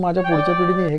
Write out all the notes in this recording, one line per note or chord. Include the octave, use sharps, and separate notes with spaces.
C#5
G5
D5